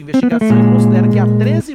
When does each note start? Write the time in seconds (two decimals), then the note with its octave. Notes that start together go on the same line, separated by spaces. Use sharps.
0.14 C4
0.23 B3
0.32 A#3
0.41 A3
0.50 A#2 G#3
1.13 A#2